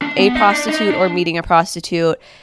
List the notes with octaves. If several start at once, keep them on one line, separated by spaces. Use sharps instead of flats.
D4
B3
D#4
D4
D#4
D4